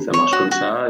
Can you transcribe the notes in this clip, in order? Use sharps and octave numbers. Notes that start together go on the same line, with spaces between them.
C#5
F#4
F#4